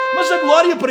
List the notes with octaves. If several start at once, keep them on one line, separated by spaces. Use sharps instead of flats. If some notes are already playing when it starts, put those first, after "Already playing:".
Already playing: C5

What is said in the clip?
Mas a glória para